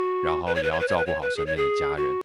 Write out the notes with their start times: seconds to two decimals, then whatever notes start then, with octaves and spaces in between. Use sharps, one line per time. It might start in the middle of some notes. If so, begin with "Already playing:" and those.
Already playing: F#4
0.46 B4
0.55 C#5
0.63 B4
0.71 C#5
0.80 B4
0.88 C#5
0.97 B4
1.06 C#5
1.21 B4
1.36 G#4
1.46 C#5
1.57 G#4
1.97 F#4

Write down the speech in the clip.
然后也要照顾好身边的家人。